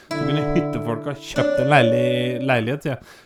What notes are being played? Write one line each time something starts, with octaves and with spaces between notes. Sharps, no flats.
D3 E4
C4 D4 C#5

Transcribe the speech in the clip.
Så kunne hyttefolka kjøpt en leilig, leilighet, jeg.